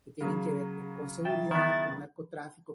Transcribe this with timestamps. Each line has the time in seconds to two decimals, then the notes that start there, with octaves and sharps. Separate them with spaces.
0.21 C#3 F#3 A#3
1.25 B1 E5 G5 A6
1.51 D#3 B3 E4